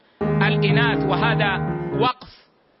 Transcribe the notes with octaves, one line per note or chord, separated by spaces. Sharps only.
D#2 G#3
D#2
C#2
D#3
D#2
D#2
F3
C#3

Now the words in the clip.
الإناث وهذا وقف